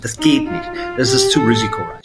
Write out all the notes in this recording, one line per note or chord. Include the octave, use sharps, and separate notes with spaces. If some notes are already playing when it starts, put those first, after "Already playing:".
D#4
F4
F4
G4
A4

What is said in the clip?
Das geht nicht. Das ist zu risikoreich.